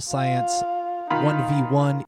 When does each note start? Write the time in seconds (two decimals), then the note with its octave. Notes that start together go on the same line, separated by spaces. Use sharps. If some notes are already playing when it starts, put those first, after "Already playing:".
0.11 F4 F5
1.10 D#3 D#4 F4 B5